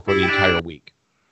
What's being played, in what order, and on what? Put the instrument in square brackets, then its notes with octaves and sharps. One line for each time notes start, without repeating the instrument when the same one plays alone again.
[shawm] E4 [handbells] G4
[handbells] G5
[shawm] D4
[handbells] G4